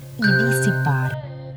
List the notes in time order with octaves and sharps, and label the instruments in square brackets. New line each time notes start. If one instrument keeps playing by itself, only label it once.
[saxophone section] C3 [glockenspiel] F#6 G6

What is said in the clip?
y disipar